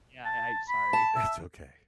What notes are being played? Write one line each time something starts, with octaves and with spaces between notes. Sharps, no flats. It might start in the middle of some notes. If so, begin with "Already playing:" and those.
A5
B5
A5
E5